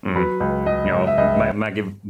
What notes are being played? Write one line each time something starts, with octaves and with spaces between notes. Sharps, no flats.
F#3 B4
C#2
C#2 D#5
C#2
E5
C#2 D#5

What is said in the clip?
Mm. Joo, mä, mäkin